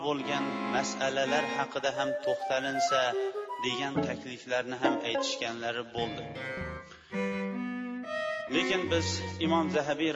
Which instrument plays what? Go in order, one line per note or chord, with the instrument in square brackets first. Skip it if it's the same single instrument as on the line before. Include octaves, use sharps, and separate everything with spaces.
[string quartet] G#3 C4 C#4 E4 F4
A#3 C4 A#4 G#5 A#5 A#6
[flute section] D5
D5
G5
G6
F5
E6
G4
G#4
B5
F#4
[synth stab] F2 D3 A3 C#4
C#4 D4 E4 F4 A#4
C#4 C5
[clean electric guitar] D#2 F5 [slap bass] A2 C#3
[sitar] C3 [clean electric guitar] C4 C5
[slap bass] D#2 F#3
[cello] G3 B4
B3
D#5 E5
C4 F#4
F#2 A#4
F#3